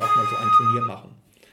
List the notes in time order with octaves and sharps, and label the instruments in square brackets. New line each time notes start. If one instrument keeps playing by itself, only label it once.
[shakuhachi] D#6